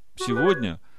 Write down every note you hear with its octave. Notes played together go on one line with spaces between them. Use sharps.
F#4
G4
B4
C#5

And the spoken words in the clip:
сегодня,